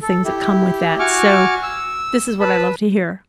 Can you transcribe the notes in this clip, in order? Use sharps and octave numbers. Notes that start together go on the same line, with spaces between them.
A4
E4 G4
F#4 G#5 C#6 D6 F6
E6
B4 A5 B5